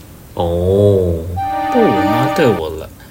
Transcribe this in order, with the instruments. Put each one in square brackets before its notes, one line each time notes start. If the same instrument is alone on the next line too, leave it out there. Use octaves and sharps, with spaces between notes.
[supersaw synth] D4 D#4 D5 [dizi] G5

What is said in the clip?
哦，不过我妈对我了，